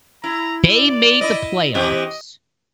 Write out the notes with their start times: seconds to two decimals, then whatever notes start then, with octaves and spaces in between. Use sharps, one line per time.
0.24 E4 A#5
0.77 D5
1.21 E4 D#5
1.74 E3 C4 G4 D#5